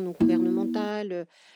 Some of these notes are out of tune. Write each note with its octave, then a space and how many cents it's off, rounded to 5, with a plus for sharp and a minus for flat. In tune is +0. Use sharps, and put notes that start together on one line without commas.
B3 -40 E4 -15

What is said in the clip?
non gouvernementales,